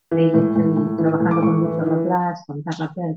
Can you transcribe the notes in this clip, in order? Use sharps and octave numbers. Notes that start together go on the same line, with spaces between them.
E3
A2
A2
A2
E3
A2
D6
A2 C#6
E3
E3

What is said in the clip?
Ahí estoy trabajando con Víctor Laplace, con Carla